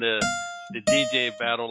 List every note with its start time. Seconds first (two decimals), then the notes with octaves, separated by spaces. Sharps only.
0.22 F5
0.87 D#5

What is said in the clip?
the the DJ battle